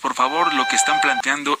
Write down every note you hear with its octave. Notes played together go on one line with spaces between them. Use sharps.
G5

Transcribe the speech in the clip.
por favor, lo que están planteando